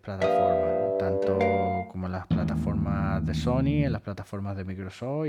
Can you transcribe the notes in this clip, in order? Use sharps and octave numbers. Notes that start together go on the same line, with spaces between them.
G2 F3 A#3 E5 D#6
A3
F#2 A#4 F5
A1 D#2 G#3